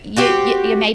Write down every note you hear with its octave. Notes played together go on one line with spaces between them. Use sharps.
C4 F#4 G4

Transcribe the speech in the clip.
you, you, you may